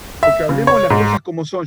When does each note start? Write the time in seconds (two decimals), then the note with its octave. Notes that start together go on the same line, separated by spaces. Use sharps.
0.23 E5
0.49 C#3
0.67 C#5
0.90 G#2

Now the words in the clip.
porque hablemos las cosas como son.